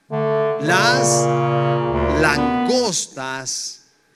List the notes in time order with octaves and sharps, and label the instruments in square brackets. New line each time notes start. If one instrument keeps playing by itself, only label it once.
[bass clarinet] D3 [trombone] A3
[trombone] A#2 [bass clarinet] C#3
[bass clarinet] D2
B3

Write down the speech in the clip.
Las langostas